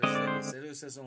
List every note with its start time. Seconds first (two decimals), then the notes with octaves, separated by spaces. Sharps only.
0.03 D3 G#3 C4 D#5
0.15 D5
0.27 C5